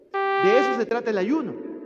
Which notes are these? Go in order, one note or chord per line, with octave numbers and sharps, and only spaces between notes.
G4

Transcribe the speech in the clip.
De eso se trata el ayuno.